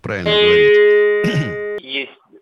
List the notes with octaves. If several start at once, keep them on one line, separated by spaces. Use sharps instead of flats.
G#3